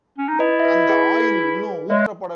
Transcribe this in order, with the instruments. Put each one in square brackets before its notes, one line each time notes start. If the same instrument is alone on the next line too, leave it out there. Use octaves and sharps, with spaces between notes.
[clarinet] C#4
D#4
[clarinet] E4 [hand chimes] B4 D#5
[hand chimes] E5
B4 D#5
G#4 B4
G#4 B4
[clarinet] G#3 [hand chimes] C#5 E5